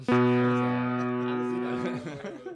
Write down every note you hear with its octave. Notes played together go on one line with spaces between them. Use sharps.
B2 B3